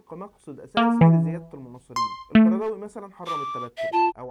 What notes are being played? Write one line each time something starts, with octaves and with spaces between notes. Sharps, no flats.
A#3
E3
C6
A3
D6
E5
F4 A5